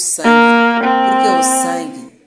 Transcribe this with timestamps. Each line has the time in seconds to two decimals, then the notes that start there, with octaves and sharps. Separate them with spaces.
0.24 A#3
0.84 C4